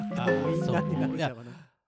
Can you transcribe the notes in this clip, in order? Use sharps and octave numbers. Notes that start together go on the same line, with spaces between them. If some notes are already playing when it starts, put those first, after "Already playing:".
Already playing: G#3
F3
C4 G#4 C5
D#3
G#3
D#3
C4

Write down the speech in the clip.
多分インナーになるんちゃうかな